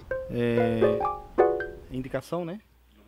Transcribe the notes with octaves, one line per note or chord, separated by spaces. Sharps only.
C5
B4 F5
F#4 G#4 C5 D5
G5 G#5 D6
F4 F#4 G#4 B4 D5 F#5
G6